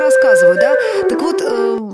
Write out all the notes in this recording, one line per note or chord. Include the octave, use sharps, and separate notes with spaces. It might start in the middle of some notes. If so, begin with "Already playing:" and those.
Already playing: C5
D5
C5
B4
A4
G4
F#4
E4
F#4
G4
A4
G4